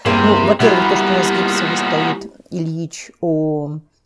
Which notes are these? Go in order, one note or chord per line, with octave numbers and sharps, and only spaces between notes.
E2 G2 C3 A#3
A#2 G3 B3 E4 F#4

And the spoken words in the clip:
Ну, во-первых, то, что у нас гипсовый стоит Ильич у